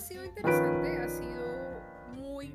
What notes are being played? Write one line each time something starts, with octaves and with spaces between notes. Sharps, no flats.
D#3 F3 C#4 B4 D7